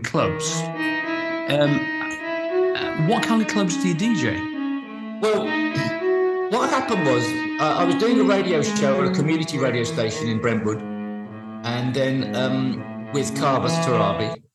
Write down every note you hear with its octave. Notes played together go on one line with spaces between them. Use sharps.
D#3
E3
D#4
E4
D#4
E4
F#4
E4
D#4
D#4
C#4
D#4
C#4
A3
D#4
E4
F#4
E4
D#4
C#4
C4
A3
G#3
F#3
E3
D#3
E3
D#3
A2
G#2
A2
G#2
A2
A2
C#3
E3
E3